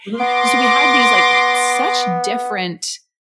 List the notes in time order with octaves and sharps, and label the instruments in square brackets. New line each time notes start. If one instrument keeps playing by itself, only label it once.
[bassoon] B3 [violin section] C6 D6 A#6